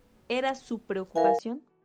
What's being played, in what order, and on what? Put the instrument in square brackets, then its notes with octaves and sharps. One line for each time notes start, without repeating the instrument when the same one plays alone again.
[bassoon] E3 [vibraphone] A#4 F5 G#5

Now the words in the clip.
era su preocupación